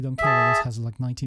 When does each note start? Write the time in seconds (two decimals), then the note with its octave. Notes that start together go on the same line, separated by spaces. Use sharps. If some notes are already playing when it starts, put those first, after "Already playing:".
0.18 E5
0.22 G#4
0.26 A5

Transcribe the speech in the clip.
don't care that this has like 90